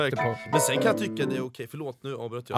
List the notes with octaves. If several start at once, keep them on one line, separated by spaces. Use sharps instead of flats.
E5 F#5 B5 A6 C7 C#7
B4 C#5 D#5 E5 A#5 B5
C4 D4 B4 C5 D5
A2
D3 F#3 G3 C4 A4